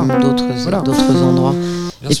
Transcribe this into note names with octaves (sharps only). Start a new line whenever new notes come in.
C4
B3
C4
D4
C4
F3